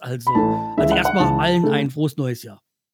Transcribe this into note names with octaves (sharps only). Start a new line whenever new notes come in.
B5
A1 A2 E3 A3 A5
C#2 C#3 E3 E5
F#5
F#5
C#2 C#3 E3 A5
C#3 A3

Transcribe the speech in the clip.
Also, also erstmal allen ein frohes neues Jahr.